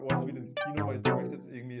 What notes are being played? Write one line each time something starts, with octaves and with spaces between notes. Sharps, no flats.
C3 E3 B3
D5 G5
G#2
C3 F#3 B3 D#4 A4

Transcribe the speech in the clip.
oh, ich will ins Kino, weil ich möchte jetzt irgendwie